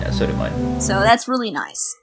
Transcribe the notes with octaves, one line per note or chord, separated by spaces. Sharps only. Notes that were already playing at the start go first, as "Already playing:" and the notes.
Already playing: C2 B2
G3
D2 C3 B3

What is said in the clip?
Yeah, so do mine. So that's really nice.